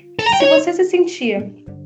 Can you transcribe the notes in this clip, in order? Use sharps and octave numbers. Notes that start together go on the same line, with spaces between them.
A4
A#5
G5
C#5